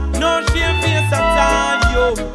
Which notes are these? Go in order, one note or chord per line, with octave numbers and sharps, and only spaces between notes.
A#4
F#4 A5
E5 B5
F5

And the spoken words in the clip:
No shame face at all, yo.